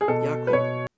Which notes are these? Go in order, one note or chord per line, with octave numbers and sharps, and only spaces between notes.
G#4
B2 A4
B4
B2 C#5